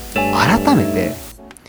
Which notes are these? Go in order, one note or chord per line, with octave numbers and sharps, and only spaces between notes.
G2 A3 A4 C#5 G#5
D#4 C#5 E5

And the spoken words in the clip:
改めて